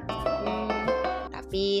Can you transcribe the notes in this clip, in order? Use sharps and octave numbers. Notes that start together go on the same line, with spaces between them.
A3
E5
F#3
A4
C5
F#4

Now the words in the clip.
Hmm, tapi